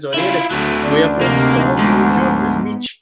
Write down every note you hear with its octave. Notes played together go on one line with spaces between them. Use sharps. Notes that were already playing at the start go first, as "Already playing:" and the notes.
C#3 E4 F4
D2 F#3 A3
C#4 D4 D5
C3 A#3 D#4
G#2 B3